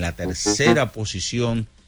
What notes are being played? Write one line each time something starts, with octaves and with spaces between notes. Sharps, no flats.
F#2
G#2
A#2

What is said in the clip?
la tercera posición